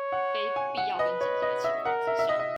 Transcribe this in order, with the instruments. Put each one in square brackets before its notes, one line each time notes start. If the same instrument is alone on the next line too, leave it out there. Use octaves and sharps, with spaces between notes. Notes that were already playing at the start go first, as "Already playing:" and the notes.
Already playing: [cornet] C#5
[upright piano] F#5
G#5
F#5
[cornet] B4 [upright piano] D#5
[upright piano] C#5
D#5
E5
[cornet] A#4 [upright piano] F#5
[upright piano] E5
E5
D#5
D#5